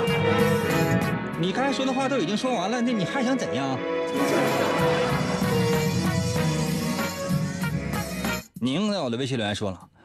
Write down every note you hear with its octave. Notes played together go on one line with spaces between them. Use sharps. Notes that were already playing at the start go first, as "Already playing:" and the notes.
Already playing: A#4
G#2 E3
F#2 E3 G#4
C#2 B2 F#3
G#2 F#3 D#5
D#2 C#3 F#3
G#2 E3 C#5
G#2 E3
G#2 E3
F#2 E3 B4
C#2 C#3 E3
G#2 E3
C#2 B2 F#3
D#2 D#3 F#3 A#4
F#2 E3 B4
E2 D#3 F#3
F#2 D#3 F#3 C#5
E2 C#3 F#3
C#2 C#3 E3
C#2 B2 F#3 D#5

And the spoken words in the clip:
你刚才说的话都已经说完了，那你还想怎样？宁在我的微信留言说了